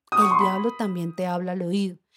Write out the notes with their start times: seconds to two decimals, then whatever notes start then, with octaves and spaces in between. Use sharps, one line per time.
0.12 D#6
0.22 C#6
0.31 C6
0.41 B5